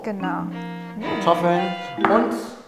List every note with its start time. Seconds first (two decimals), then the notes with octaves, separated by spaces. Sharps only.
0.20 F3 C#4 D#4
0.51 A#3
1.00 D#3 B3 E4
1.55 B4 F5 G5
1.97 G#3 A#3 E4 G4